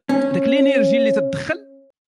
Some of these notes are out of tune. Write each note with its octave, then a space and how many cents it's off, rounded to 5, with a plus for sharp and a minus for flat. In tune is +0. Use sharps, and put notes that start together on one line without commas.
C#4 -25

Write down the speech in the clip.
داك ال energy اللي تدخل